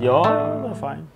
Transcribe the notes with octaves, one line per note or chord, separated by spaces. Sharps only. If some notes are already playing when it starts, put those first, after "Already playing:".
Already playing: A2
A3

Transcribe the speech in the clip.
Jo, jo, to je fajn.